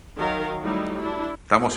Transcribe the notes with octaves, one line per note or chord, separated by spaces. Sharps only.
D#3 F#3 A#4 F5
F#3 G3 A3 D#4 E4
D4 E4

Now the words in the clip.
Estamos